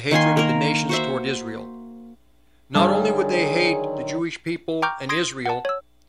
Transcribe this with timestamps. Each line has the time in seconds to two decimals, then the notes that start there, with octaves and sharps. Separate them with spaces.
0.11 D#3 A#3 G#5 C6
0.37 A#3 A#4
0.89 F#4 C5 E5
2.75 G2 D3 D#3 F#3 G#4
4.82 G5 A#5 C#6 D6 F6 G6
5.09 C6 D#6 G#6 A#6 C7 D7
5.46 F#5 A5
5.65 C#5 E6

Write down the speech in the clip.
hatred of the nations toward Israel. Not only would they hate the Jewish people and Israel,